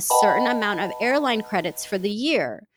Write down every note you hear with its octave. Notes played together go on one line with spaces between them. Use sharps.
B4 D#5 F#5 G5 A5 B5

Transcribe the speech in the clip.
certain amount of airline credits for the year.